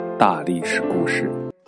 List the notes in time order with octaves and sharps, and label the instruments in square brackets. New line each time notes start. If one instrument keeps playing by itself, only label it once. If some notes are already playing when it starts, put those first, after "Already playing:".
Already playing: [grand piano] F3 A3 F4 C5 [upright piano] G4
[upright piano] A3
C4
D4
[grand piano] C3 A3 C4 [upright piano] F4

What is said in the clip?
大历史故事。